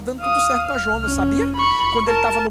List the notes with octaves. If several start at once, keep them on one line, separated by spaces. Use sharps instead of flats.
F5 D#6
F6
C#4
B5 C#6
A#4 A5